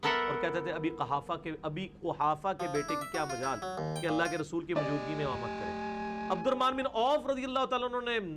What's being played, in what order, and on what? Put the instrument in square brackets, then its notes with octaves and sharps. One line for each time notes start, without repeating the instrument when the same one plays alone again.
[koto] B3 F#4 A4 A#4 E5 F#5
[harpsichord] F3
E4
D4
E5
F#4
F4
E4
F#3
D#2
G5
A#2
F4
[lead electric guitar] A3 D#5 [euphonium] G4 [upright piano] D5 [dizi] G#5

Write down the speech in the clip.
اور کہتے تھے، ابھی قحافہ کے، ابھی قحافہ کے بیٹے کی کیا مجال کہ اللہ کے رسول کی موجودگی میں امامت کرے۔ عبد الرحمن بن عوف رضی اللہ تعالیٰ انہوں نے